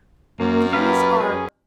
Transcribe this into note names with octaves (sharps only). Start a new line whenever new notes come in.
F#2 A#3
G4 B4 F5
C#4 G#4